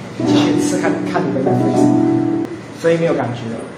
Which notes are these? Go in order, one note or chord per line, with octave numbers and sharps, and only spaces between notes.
E4
B2 D4 F#4
F#3
F#3
F#3
B2 F#4
E4
B2 D4 F#4
B2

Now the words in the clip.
你继续吃看看你的 Netflix，所以没有感觉了。